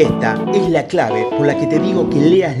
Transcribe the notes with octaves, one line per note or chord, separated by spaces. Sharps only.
F#2 E3 A3 A4 D5
A4 D5
A4
F#4 B4
F#4 B4
B4
E4 A4
E4
A2 F#3 B3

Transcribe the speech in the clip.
esta es la clave por la que te digo que leas